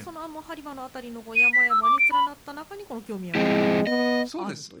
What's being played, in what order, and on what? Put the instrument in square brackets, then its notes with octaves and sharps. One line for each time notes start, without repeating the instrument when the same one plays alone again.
[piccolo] D#7
B6
E6
D6
D7
B5
[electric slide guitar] F3 C4 E4 [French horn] G#3
[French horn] B3 [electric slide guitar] D#5